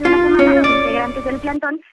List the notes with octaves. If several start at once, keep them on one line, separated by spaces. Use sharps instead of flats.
F4
C#4
D5